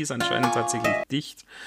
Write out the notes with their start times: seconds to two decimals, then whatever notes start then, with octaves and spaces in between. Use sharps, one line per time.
0.20 F4
0.43 G#5 C#6 D6
0.84 D#5 E5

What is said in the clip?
ist anscheinend tatsächlich dicht,